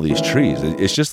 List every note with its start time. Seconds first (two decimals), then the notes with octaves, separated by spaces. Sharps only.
0.10 D#3 E3 G#3 C#4 E4
0.44 D#3 G#3 C#4 E4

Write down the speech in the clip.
these trees. It's just